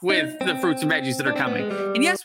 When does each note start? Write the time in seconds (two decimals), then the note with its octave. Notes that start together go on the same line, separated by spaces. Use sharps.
0.10 D#4
0.41 C4
1.27 D4
1.36 C4
1.47 B3
1.59 G#3
1.71 G3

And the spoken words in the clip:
with the fruits and veggies that are coming. And yes,